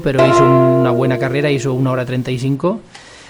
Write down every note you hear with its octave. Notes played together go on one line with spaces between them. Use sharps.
F4 A#4 E5